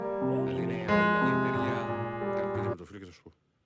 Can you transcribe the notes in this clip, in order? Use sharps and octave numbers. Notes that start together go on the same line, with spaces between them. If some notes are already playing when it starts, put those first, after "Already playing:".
Already playing: G3 A#3
C3
F3
F3 G#3
C3
A#2
A#2
G3
A#2